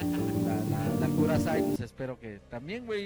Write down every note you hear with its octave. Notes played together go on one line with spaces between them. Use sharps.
A#1
A2 G3
A#1
A2 G3
G1
F#2 F#3 A#3 D#4
G1
F#2 F#3 A#3 D#4
A#2
A3 D4 G4